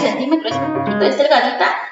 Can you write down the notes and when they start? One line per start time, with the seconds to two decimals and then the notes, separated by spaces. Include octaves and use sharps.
0.51 C#3
0.63 D#4
0.75 C#3
0.87 G#3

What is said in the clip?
centímetro, es muy poquito, es delgadita,